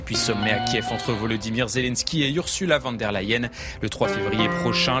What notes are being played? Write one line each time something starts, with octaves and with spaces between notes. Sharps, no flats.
A#2 F4
F#5
G4
E4 D5
G3
F3